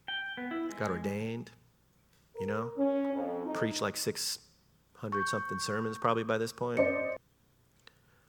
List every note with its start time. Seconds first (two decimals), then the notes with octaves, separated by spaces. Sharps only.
0.08 G5
0.37 B3
0.51 E4
0.69 G#3
2.36 A#4
2.77 C#4
3.13 F2
3.45 D#4
5.12 C#6 G6
6.77 C5 D5 D#5 C#7